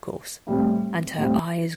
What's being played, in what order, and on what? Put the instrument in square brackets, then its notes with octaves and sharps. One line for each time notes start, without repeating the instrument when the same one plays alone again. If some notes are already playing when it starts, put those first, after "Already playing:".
[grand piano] A2 G3 C4
A2 G3 C4